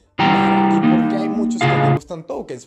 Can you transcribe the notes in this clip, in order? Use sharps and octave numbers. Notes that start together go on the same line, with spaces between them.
E3 G3 G5 A#5
A#3 D#4
A2 C#3 F4 G#4 F5